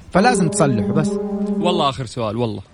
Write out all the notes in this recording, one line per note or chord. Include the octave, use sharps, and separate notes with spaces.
G3 G#3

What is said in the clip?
فلازم تصلحه بس. والله آخر سؤال والله.